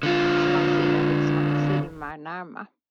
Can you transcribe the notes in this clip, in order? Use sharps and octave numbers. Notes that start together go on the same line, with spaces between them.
D3 F4